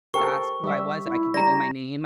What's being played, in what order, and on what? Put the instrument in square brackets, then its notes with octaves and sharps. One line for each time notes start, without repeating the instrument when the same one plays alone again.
[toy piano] G4 C5 G5 [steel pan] A4 A#4 [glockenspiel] C#6
[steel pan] G3 E5
E4
[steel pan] G3 G4 [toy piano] D5 A#5 [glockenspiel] A#6